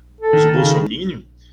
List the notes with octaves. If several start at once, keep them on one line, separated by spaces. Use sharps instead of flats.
A4
D#3
C#3